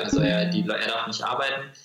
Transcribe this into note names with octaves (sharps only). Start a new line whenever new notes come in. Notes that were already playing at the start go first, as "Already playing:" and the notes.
C#4
D#3
C#4
F3